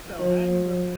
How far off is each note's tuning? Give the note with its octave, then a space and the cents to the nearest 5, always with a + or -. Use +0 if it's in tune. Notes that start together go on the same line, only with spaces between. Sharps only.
F3 +40